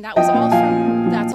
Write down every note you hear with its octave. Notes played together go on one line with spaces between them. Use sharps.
F3 D#5 G5
A#2
F3 F5 G#5
F3
A#2
F3